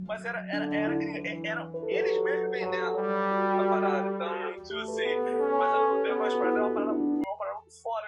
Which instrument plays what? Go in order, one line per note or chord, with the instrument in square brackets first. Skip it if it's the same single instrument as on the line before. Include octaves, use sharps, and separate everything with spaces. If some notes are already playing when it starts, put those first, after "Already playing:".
Already playing: [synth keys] F#3
[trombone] D3 [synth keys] D4
[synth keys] E4
[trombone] E3
[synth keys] B4
A4
[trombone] F#3 [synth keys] G4
[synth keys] G4
[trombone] F#3 [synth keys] A4
[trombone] G3
[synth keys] F#4
G4
F#4
[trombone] A3 [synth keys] G4
[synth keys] B4
A4
[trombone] B3
[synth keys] A4
[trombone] C#4 [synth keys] B4
[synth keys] B4
A4
G4
[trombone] B3 [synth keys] A4
[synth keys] F#4
E4
[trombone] B3 [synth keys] D4
[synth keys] E4
D4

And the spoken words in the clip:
Mas era, era, era gringo. Era eles mesmos vendendo a parada. Então, Uhum. tipo assim. Mas a do The Boys Prada é uma parada, uma parada muito fora.